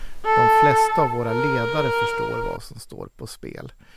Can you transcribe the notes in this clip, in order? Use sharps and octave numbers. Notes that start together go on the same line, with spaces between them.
A4
A#4